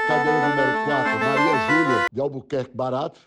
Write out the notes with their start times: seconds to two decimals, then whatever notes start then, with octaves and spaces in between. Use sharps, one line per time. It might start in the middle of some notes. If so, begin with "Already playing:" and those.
Already playing: A4
0.10 B3
0.26 B3
0.42 D4
0.57 D4
0.74 A3
0.89 D4
1.05 A3 C4 C5
1.21 A3 A4 A5
1.36 D4 C5 C6
1.46 G5
1.52 A3 A4 A5
1.68 F4 B4 B5
1.84 C4 B4 B5